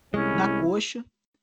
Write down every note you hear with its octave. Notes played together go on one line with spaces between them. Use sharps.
C2 G#3 C#4 E4